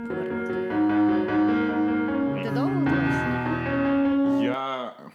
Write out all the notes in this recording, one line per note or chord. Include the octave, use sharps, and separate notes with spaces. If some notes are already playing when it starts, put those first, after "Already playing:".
Already playing: A#3
F#3
A#3
F#3
G#2
G#2
F#3
G#2
A#3
G#2
A#3
C#4
C#3
C#3
C#3
E2
B2
B2
E2
C#4
C#4
C#4
B2